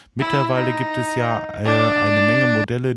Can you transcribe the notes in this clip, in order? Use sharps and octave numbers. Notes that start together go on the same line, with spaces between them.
E4
D#4
D4